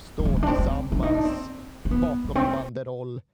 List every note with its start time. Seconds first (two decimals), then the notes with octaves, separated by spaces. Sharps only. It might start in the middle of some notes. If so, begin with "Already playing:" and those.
0.19 B3
0.25 C4
0.36 C4
0.43 D4
0.48 C4
0.59 C4
0.92 D4
1.03 D#4
1.14 D4
1.25 C4
1.85 C4
1.91 B3
2.24 G#3
2.35 C4